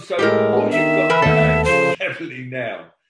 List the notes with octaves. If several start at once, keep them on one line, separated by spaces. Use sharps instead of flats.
A2 G#3 G4 A4 A#4
B3 D4
D#3 E5
E3 A#4 B4
D#2 A3 B3 A4 A5
C#3 F3 C5